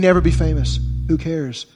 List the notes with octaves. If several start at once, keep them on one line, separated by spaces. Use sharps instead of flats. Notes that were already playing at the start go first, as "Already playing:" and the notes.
B1 A2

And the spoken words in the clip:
never be famous. Who cares?